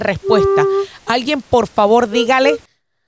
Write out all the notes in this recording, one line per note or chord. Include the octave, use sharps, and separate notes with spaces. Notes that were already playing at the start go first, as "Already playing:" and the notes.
G4
A#4
A#4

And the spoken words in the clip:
respuesta. Alguien, por favor, dígale